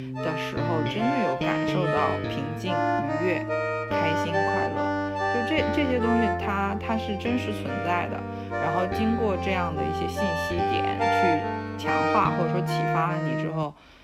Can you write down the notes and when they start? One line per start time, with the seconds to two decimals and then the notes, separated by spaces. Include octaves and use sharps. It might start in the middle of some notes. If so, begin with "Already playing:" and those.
Already playing: C3
0.15 A4 D#5 A5
0.57 A#2 D4
0.85 C3
0.98 F4 C5 F5 A5
1.40 D#3 D#4
1.68 D3
1.82 A4
1.87 D#5
1.96 G2
2.24 A2 A#3
2.65 D4 F4
3.07 D#4
3.49 A#4 D#5
3.90 G2 D4
4.32 G4 D5 A5
4.74 D4
5.15 G4 D5 A5
5.58 F2 D4
5.99 F4 A4
6.41 G4
6.82 C5 G5
7.25 G2 D#4
7.67 A#4 D5 F5
8.08 A#3
8.50 F4 A#4 D5
8.91 F2 G4
9.33 C5 G5
9.75 G4
10.17 D5 A5
10.51 F2
10.58 G2 G4
11.00 A#4 F5 A5
11.42 A3
11.83 D#4 A#4 D#5 G5
12.25 D#3 A#3
12.66 F4 A#4
13.08 D#4